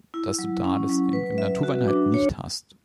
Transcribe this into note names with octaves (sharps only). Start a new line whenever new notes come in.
E4
F#3
C#4
F#3
B4
E5
F#4
D4
C#5